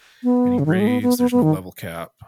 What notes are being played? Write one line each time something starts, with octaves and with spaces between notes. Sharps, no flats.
B3
C#3
D#3
F#3
G#3
B3
B3
B3
B3
D#3